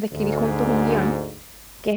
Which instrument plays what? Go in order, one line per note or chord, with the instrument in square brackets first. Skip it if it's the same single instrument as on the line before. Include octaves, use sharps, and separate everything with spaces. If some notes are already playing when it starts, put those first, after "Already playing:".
[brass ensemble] D2 G#2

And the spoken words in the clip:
de escribir juntos un guion que